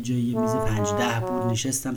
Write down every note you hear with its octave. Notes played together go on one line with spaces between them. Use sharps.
A3
G#3
F#3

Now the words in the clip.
جایی یه میز پنج ده بود نشستم.